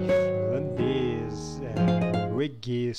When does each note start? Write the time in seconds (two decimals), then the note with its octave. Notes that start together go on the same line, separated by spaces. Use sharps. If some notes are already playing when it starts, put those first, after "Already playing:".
Already playing: G#2 D#3 F#3
0.09 C#5
0.77 D#2 D#3 G#3
1.76 G#2 F3 G#3 F5
1.88 F5
2.01 D#5
2.14 F5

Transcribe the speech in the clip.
finlandês, é, norueguês,